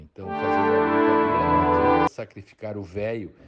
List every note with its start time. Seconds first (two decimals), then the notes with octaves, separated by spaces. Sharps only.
0.22 D3 A3 D4 G4
0.72 E4
1.22 E2 D3 B3 D4
1.73 G4